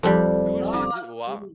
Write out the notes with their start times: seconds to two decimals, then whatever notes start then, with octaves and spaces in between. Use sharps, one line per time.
0.03 F2 G3